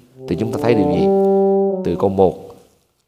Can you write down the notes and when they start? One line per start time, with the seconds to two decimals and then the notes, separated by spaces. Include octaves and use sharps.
0.14 C3
0.53 D3
0.93 G3
1.70 F#3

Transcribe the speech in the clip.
thì chúng ta thấy điều gì? Từ câu 1